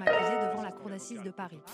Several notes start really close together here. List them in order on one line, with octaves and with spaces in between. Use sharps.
D#5 A#4 A#5 A4 F#5